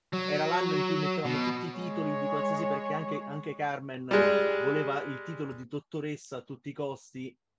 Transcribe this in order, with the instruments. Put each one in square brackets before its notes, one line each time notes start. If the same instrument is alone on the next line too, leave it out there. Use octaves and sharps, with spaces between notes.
[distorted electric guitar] F#3
B2
[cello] G#3 C#5
[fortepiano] G3 G#3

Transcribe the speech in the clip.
era l'anno in cui mettevamo tutti i titoli di qualsiasi, perché anche, anche Carmen voleva il titolo di dottoressa a tutti i costi